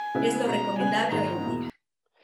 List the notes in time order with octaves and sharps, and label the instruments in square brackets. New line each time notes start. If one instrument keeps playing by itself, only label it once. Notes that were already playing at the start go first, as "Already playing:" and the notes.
Already playing: [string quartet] G#5
[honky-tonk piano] C#3 G#3 B3 E4
[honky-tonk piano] B2 G#3 C#4 [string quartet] A#5
[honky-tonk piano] C#3 G3 B3 [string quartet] G#5
[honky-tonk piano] G#2 D#3 G#3 D#4 [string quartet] A#5
[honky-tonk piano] E2 B2 A#3 E4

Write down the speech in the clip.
es lo recomendable hoy en día.